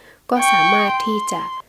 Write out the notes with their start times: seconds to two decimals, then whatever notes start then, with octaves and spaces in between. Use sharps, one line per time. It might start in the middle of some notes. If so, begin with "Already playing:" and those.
0.38 G5 C#6
0.91 C6